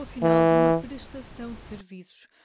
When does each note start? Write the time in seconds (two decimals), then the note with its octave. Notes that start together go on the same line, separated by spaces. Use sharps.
0.23 E3